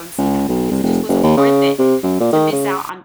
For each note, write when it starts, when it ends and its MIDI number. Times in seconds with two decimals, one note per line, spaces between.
0.18 0.46 37
0.48 0.71 35
0.71 0.80 36
0.83 1.00 29
1.08 1.20 30
1.23 1.37 39
1.37 1.71 49
1.79 1.96 48
2.03 2.19 42
2.20 2.32 46
2.33 2.48 51
2.52 2.74 49